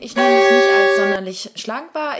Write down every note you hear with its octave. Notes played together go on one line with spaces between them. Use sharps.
G4 C#5